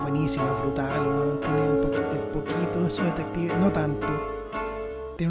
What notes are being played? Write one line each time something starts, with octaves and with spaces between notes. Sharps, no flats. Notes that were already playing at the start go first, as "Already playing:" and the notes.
Already playing: A2 F#3 A3 C#4 F4
A2 F#3 A3 C#4 F4
A2 F#3 A3 C#4 F4
A2 F#3 A3 C#4 F4
G#2 F3 A#3 D4 F#4
G#2 F3 A#3 D4 F#4
G#2 F3 A#3 D4 F#4
G#2 F3 A#3 D4 F#4
A3 D4 F4 A4
A3 D4 F4 A4